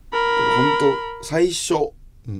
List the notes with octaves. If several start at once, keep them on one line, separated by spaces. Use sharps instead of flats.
A#4 B5